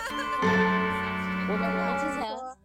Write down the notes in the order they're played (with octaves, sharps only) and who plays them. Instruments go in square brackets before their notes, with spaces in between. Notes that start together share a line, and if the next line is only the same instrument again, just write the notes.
[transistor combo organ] A3 D4 [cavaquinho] C6
[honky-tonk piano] F#2 [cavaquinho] A4 C5 A5
[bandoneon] C#4